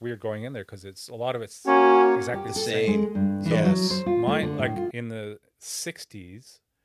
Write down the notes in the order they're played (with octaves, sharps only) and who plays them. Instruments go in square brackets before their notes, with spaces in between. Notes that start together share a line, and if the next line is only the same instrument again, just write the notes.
[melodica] A#3 C#5 [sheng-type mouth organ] C#4 [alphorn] F#4
[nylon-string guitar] G4
A4
G#3
G2
E3
F#3
C5
F4
A3
D3
A2
F4